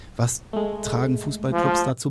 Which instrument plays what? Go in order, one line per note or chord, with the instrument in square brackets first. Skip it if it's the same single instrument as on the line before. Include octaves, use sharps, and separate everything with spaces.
[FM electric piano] G#3 A3
[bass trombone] F3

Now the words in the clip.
was tragen Fußballclubs dazu